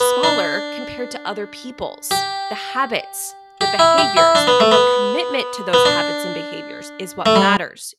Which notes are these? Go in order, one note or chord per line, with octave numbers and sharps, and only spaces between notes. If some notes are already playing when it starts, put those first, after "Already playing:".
Already playing: B3
D4
G4
G4
E4
G4
E4
D4
B3
A3
B3
B3
D4
A3
G3